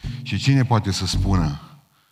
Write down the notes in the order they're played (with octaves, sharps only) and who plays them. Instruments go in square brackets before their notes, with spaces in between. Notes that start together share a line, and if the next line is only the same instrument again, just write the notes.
[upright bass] A#2 C#3
F#1 F2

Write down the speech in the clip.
Și cine poate să spună